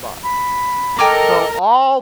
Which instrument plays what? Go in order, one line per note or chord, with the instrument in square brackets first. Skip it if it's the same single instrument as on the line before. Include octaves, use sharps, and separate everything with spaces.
[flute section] B5
[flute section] A4 D#5 [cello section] A#4 [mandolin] G5 G#5 D6